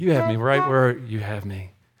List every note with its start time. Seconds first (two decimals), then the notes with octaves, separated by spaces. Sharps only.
0.14 E4
0.53 F#4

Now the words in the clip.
you have me right where you have me.